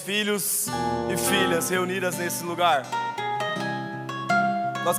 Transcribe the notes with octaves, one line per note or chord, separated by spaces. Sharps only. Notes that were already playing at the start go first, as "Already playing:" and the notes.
E2 A#2 G#5
A#3 C4
A#4
G#4
D#5
G#5
C#5
F5
C#5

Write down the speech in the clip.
filhos e filhas reunidas nesse lugar. Nós